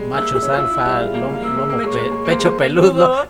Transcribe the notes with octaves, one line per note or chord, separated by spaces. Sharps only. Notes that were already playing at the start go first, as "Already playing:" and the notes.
Already playing: G3 G#3
A#3 E5
C#4
F4 E5
E4
G3
G#3 F5
A#3
G#3
F5
A#3 E5
G#3
A#3
G#3 C#5
A#3
G#3
A#3
C5
G#3